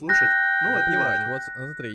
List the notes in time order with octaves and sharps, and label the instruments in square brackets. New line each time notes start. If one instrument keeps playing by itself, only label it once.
[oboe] G5 [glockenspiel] F#6 A#6